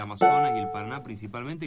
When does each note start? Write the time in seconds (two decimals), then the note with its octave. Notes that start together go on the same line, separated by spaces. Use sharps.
0.21 A4 F#5